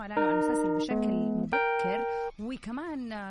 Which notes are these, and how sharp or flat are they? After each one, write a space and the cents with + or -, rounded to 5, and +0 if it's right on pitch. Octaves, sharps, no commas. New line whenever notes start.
D#4 -35 A#4 +0
G#3 +45 B3 +0
A#4 +0 G5 +0